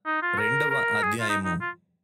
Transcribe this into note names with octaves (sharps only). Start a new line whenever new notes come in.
D#4
F4
A#4
A#4
G#4
F4
D#4
D#4
F4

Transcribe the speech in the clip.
రెండవ అధ్యాయము.